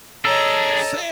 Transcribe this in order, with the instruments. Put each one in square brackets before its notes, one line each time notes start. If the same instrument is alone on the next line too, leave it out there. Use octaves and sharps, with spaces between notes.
[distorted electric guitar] D4 G#4 [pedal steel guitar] A4 [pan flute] C#5 [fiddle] D#5 A#5